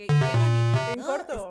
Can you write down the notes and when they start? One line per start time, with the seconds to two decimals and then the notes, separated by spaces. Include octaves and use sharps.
0.09 D3
0.21 C3
0.34 A#2
0.74 C3